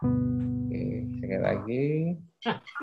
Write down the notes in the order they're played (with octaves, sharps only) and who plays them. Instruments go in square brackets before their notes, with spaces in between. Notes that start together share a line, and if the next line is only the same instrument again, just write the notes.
[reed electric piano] D2 G2 B2 B3